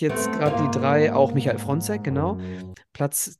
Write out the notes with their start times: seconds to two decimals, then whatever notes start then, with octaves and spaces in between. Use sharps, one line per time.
0.09 A3 B3 C4
0.46 G#2 A#3 F4
2.10 F#2